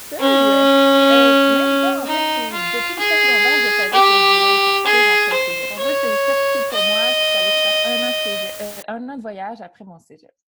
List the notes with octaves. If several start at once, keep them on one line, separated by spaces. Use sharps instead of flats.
C#4
D#4
F4
G#4
G4
G#4
C5
C#5
D#5